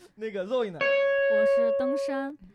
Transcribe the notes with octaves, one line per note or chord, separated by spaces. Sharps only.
C#5